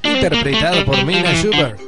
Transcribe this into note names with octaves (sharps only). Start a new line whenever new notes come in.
D4
C4
A#3
A3
G3
G3
F3
F3
E3
D3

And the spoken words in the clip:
interpretada por Mina Schubert.